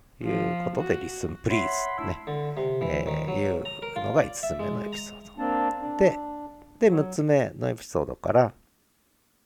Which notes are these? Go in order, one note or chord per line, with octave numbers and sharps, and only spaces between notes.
F3
F#4
C#5 E5 F#5 B5 C6
A3 D4 E4 E6
D3
C3
E3
D#3
F#3
A#5
A#4
F4
D5
E5
G#3
A#5
A#3 C4 D4 A5
D4
F#3